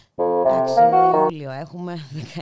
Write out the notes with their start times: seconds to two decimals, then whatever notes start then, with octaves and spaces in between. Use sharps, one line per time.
0.19 F2
0.44 C3
0.77 A#3
0.92 F#4
1.13 D#3